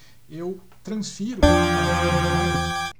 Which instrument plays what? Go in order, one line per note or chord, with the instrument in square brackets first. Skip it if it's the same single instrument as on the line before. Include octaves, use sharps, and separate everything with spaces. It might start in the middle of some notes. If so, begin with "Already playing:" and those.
[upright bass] E2 [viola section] F3 [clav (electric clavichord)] D4 [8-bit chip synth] G5 D6 G#6